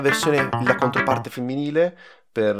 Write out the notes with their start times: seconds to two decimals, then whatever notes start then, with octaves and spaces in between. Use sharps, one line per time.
0.09 A3 D4
0.23 E3
0.38 G3 C#4 E4
0.53 A#2
0.67 G3 A#3 C#4
0.82 C#3
0.96 G3 C#4 E4
1.11 A#2